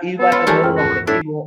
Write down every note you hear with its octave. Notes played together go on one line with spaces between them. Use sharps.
B3 A4
F4 C#5 B5
E3 F3 G3 A3 A#3 G#5 A5
C#2 F#2 G5 F6
D#2 G#2 F#4 A5
A2 D4 E4